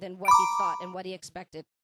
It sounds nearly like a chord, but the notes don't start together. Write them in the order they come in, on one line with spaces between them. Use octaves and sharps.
D7 B5 D6 A#5